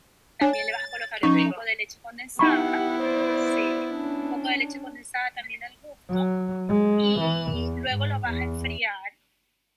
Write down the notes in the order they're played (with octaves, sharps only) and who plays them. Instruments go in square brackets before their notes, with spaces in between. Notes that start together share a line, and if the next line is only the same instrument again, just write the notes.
[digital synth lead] D4 [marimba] C#5 G#5
[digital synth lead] A6
[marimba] F3 C#4 C#6 [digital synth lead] D#4
[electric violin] B3 E4 [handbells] D#4 B5 C#6 [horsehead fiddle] G4 F#5
[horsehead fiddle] C5 D5
C#4 D4
[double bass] F#3
G#3
E3
E2
G#2
E2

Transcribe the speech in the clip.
También le vas a colocar un poco de leche condensada, sí, un poco de leche condensada también al gusto, y luego lo vas a enfriar